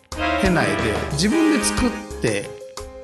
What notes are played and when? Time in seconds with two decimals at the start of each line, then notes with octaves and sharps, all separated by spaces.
0.17 D#4 E4 C5 C#5 F5
0.52 F3 G3 G#3 E4
1.29 G#3 D#4 G4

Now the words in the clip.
経ないで自分で作って